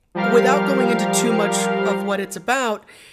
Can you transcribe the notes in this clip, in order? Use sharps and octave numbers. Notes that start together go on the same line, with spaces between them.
F3 G3 G4 A#4 F5 F6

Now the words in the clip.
without going into too much of what it's about.